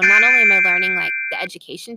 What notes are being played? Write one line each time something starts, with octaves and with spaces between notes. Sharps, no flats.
F#6 G6 A6 C7 D7 D#7